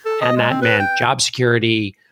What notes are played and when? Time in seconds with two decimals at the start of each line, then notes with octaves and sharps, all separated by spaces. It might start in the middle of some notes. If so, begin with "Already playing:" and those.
0.05 A4
0.21 D#5
0.37 G#3
0.50 C4
0.62 B4
0.80 G5